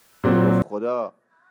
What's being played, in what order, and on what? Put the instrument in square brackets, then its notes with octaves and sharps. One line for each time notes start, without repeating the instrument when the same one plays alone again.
[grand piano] A#2 F#3 C4